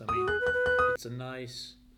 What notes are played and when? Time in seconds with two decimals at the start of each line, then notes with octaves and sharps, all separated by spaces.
0.09 D#6
0.15 F#4
0.28 G#4 F#6
0.41 B4
0.47 F#6
0.54 B4
0.66 F#6
0.79 D#6